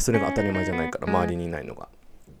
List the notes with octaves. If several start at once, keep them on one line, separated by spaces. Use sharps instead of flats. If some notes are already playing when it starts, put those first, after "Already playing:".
C#4
D#4
D#4
B3
G#3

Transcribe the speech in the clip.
それが当たり前じゃないから周りにいないのが。